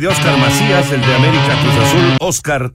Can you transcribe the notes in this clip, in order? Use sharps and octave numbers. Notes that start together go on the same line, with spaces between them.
D3
C#3
C3
C#3
D3
C#3
C#3
C3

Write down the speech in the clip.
de Oscar Macías, el de América Cruz Azul, Oscar